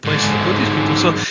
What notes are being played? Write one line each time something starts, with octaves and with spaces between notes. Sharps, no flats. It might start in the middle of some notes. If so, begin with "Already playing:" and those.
G#2 D3